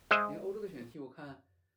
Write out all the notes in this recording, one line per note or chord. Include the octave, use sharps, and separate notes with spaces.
G#3 C5 D#5 E5